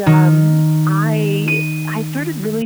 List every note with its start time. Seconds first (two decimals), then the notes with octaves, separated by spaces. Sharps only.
0.06 D#3
1.48 D#7